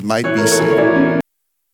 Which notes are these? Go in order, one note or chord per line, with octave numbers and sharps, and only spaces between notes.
E3 C#5
A3 A#4
A4 C#5
E3
C#5
E3 A#4 D5
C#4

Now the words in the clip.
might be Savior.